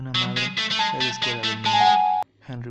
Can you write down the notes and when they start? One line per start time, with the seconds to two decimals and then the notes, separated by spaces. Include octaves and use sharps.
0.15 F#3
0.37 G#3
0.58 A3
0.71 A3
0.79 G#3 A5
1.01 A3
1.23 G#3
1.44 A3
1.66 G#3 A5
1.73 G#5
1.80 F#5
1.87 G#5